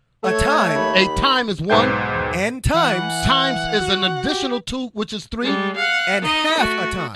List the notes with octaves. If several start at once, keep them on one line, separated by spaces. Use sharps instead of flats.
A3 A4 C#5
D#2 B5
B1 G#2 B4 C5 G5 G6
E3 F#5
F#4
G4
G3 G#3
F5 F#5
D#4 D#5
A3 F#4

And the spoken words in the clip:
A time A time is one. and times Times is an additional two, which is three, and half a time.